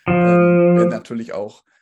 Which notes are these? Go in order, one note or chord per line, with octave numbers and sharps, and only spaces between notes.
F3